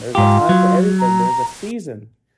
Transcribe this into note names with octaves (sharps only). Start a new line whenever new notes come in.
G#2 F4 G4
F#3
A#5